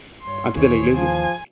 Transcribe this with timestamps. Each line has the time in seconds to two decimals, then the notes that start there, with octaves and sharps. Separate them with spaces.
0.22 G2 C#5 C6
0.57 D#2 D#3 E3 G#4 C5 C#5
0.97 F3 G#5